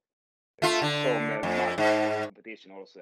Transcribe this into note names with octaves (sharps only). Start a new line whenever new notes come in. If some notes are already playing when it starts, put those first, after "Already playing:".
A3 F4
D3
F2
G#2